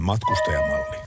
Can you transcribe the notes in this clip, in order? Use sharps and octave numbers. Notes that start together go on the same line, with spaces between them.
B5
D5
D#5